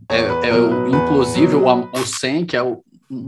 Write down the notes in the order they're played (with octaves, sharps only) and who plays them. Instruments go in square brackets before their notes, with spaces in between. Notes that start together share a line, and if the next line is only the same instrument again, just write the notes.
[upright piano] E2 C#5
B4
B2 F#3 A#4
B4
E2 B4
B2 F#3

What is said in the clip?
É, é o, inclusive o, o Sen, que é o